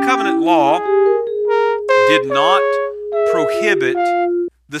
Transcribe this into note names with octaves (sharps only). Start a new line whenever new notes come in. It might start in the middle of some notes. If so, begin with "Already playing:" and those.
Already playing: C#4 G4
E4
G#4
G4
A#4
G#4
A#4
C5
C#5
G#4 E5
A#4
G#4
F4
G4
F4
F4 F5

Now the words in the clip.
Covenant law did not prohibit the